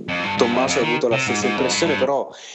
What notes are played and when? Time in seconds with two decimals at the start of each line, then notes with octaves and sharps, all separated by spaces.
0.09 F2
0.23 G2
0.37 G2
0.53 F2
0.67 F2
0.82 D#3
1.12 C3
1.27 G#2
1.42 G#2
1.57 F2
1.71 G2
1.86 G2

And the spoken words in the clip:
Tommaso hai avuto la stessa impressione, però